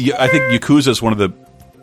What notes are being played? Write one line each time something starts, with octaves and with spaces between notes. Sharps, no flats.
F#5
G5
C5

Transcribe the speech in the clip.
I, I think Yakuza is one of the